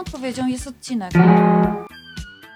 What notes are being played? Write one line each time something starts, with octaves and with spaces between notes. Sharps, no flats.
F3 G#3 F#4 G#4